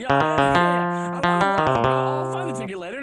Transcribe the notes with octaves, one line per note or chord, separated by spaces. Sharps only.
C#3
D#3
C#3
F3
F3
G3
D#3
C3
A#2
C3